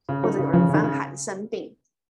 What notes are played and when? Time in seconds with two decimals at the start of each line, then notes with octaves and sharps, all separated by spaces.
0.09 C#3
0.23 F#3 D#4
0.39 C#3
0.53 C#3 F3
0.69 C#3
0.74 D#3
0.83 C#3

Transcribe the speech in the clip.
或者有人翻罕生病。